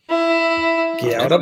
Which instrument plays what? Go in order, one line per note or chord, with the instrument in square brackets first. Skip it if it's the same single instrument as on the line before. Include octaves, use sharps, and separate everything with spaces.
[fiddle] E4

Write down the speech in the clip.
Que Ah, ahora,